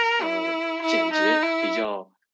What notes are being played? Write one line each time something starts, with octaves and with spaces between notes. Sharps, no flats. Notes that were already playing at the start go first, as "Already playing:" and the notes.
Already playing: A#4
E4
E4
D#4
E4